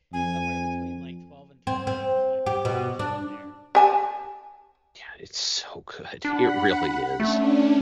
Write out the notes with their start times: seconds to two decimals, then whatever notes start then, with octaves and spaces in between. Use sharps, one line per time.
0.13 F2 G#5
1.67 C4
1.87 C4
2.46 G4
2.65 B2
2.99 D4
3.75 G4 G#5 A5
6.25 D4 F#5 B5
7.20 A3 C#4 D4